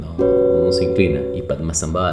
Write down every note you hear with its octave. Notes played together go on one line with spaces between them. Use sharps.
C#4 F#4 G4 B4 C#5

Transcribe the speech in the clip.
no, no, se inclina. Y Padmasambhava